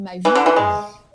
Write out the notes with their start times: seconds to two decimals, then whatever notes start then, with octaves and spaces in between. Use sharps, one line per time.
0.25 E3
0.35 D3
0.46 E3
0.56 G#3